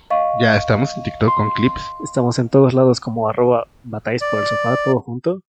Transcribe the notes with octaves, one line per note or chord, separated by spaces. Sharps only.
D#5 F5 C#6
C6
D5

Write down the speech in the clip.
Ya estamos en TikTok con clips. Estamos en todos lados como arroba batallas por el sofá, todo junto.